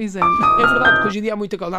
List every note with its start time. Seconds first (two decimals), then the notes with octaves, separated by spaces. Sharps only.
0.22 D6
0.43 D#6
0.64 F6
0.85 G6